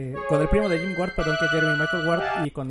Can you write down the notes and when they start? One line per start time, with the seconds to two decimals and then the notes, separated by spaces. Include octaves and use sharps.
0.13 G#4 C#5
0.60 G6 C7
1.17 E5 D6 F#6
2.17 G4 D#5 F5 F#5 G#5 A5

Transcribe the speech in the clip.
eh, con el primo de Jim Ward, perdón, que es Jeremy Michael Ward, y con